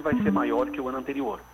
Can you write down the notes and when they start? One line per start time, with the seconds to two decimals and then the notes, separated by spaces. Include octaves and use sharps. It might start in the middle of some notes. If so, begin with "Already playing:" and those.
0.12 B3
0.20 G#3
0.28 G3
0.35 D4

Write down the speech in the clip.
vai ser maior que o ano anterior,